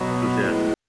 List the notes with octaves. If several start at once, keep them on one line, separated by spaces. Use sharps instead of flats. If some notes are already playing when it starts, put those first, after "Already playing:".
Already playing: B2 F#3 B3
A2 G#3 B3